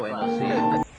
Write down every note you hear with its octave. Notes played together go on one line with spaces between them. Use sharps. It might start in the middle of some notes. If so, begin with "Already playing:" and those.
A#3 G5
C3
D#3 A5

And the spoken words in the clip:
bueno, sí.